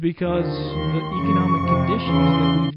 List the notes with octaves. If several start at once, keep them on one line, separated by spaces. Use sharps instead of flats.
D#2 D3 F3
D#2 D#3 C6
F#2 C#3 E3 C#6
F2 C3 F3
E2 C#3 E3 C6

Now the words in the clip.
because the economic conditions that we've